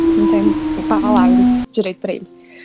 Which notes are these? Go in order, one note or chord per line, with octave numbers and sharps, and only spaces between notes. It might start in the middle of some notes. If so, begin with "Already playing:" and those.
Already playing: E4
D#4
B3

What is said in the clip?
Não tem palavras direito pra ele.